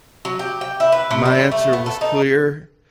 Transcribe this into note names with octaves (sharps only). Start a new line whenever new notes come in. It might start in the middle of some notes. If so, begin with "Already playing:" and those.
F#3
G4
G5
E4
B4
C3
G3
A3
B3
A4
D#4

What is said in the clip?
And my answer was clear,